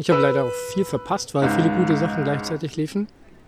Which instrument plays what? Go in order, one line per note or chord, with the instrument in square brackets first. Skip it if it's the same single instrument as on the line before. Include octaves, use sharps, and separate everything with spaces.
[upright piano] B4 E6
C#2 G#2